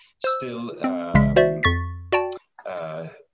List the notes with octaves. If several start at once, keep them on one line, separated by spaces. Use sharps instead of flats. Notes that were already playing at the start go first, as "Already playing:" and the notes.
C5 E6
C4
A#1 C#3 G#3 B6
F#4 C5 D5 E5
F2 C#6 A6 B6
F#4 D5 G5 A5